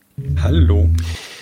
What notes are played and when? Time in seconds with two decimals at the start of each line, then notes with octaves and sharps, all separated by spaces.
0.18 C#3
0.28 E2
0.38 F#2
0.48 E2